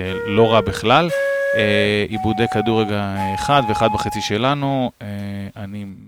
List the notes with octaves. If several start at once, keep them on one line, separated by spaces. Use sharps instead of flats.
A#4
C#5
F#5
G#5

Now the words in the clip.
לא רע בכלל. אה, עיבודי כדור רגע אה, אחד ואחד בחצי שלנו, אה, אני